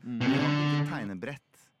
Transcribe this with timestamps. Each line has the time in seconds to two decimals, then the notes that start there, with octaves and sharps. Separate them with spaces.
0.21 B2
0.27 C3
0.33 C#3
0.39 D3